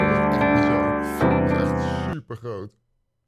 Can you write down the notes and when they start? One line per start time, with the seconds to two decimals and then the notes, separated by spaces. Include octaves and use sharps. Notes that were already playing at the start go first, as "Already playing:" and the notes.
Already playing: D2 D3 G3 D4
0.41 D4
1.21 E2 C3 G3 C4 E4
1.31 D4
1.50 D4